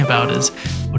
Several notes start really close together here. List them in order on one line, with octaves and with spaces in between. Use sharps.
D5 G4 G#4 C4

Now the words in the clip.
about is what